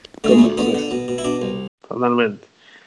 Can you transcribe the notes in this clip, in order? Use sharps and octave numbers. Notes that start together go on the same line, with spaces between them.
D3 A3
G#3
A3
D2
D3 B3
D3
B2
B2
E4
B2 D4
C2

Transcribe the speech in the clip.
convencionales. Totalmente.